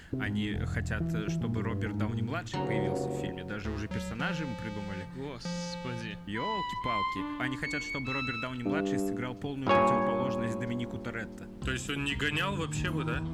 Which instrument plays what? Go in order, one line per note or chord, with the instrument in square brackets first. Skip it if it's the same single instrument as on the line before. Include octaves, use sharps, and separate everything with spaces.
[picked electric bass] C3
G#2
E1
E3
E3
A#2
G2
G2
G#2
A#2
[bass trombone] F1 [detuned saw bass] C#3 [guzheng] F#3
[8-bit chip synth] D2
F#3
F3
F3
[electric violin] B5
C6
D4
C#7
E6
[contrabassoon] G2
[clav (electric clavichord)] G2 A#2 C#5 G#5